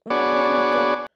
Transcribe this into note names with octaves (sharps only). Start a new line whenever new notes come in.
B3 D4 F#4 G#4 C#5 D5